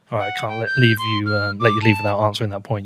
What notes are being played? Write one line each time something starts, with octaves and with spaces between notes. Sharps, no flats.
F#5
G5
G6
C6
F6
D6
A5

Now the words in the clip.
All right, I can't let leave you um, let you leave without answering that point.